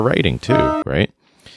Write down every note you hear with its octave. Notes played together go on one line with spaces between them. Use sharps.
D#4 E5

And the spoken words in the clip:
writing too, right?